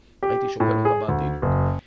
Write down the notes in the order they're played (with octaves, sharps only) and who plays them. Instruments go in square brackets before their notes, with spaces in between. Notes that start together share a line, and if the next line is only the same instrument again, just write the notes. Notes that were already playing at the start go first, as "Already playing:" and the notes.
[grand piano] G4
A2
G#4
D2
F#1